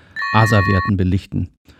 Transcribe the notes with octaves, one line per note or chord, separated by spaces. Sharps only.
C#6 A6 A#6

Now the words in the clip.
ASA-Werten belichten.